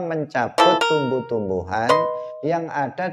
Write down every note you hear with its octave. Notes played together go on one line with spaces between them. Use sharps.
E3 F3 A4
A#4
B4 D#5 C6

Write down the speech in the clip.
mencabut tumbuh-tumbuhan yang ada